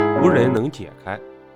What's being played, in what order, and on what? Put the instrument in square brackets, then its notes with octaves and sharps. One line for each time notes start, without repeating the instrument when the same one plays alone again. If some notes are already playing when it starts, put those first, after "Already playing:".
Already playing: [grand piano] G#2 [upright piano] E4 G#4
[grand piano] F#3 C#4